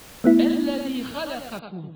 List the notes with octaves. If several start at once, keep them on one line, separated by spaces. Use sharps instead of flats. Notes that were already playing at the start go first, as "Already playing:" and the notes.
A3 B3 E4